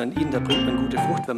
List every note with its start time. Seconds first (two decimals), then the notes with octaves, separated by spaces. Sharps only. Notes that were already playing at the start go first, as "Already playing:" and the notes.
0.16 F1 D4
0.34 D#1 A#1 C3
0.50 A1 A#2 C4 F7 G7
0.97 A#2 D3 F#3 G5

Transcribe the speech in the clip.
an ihn, da bringt man gute Frucht, wenn